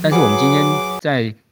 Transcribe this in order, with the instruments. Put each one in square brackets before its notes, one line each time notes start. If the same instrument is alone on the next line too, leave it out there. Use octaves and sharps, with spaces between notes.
[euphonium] F#3 [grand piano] G#4 B4 F#5 [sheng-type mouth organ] D6